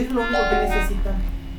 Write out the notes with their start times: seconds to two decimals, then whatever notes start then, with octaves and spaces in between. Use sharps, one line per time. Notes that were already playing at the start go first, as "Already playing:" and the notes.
0.18 F4
0.33 D5 F#5 G5
0.51 F#4
0.71 D#4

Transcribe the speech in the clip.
es lo único que necesitan.